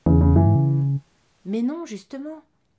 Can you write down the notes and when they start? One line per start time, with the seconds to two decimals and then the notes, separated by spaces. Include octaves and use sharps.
0.06 E2 C#3
0.21 C#3
0.36 F#2 E3
0.46 G#2
0.55 C#3